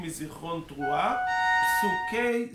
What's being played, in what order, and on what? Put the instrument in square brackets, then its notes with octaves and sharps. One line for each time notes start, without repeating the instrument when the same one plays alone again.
[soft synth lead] F#5
[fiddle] A#5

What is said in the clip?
מזיכרון תרועה? פסוקי